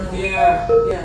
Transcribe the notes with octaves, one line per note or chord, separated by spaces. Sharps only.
D#7
F5
A#4